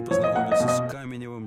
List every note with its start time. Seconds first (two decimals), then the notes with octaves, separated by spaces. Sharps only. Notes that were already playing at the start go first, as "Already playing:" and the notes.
Already playing: A#2
0.11 F3 C#5
0.24 D#5
0.36 A#3 F#5
0.52 D#5
0.60 B2
0.68 D#5